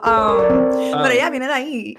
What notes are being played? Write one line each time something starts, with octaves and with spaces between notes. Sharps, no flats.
A4
C#5
A#4
D5
C4